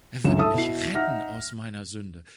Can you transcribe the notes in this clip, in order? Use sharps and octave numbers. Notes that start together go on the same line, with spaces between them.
G1 C#2 F#2 F4 E7
E4 A4 E5 A5 D#6 E6
B2 E4 C7
D#4 E5 F#5 F6 A#6